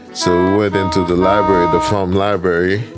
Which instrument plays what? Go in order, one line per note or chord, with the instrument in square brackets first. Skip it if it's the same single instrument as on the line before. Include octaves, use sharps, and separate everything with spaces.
[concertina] E4
D#4
D#4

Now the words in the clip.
So we went into the library, the farm library.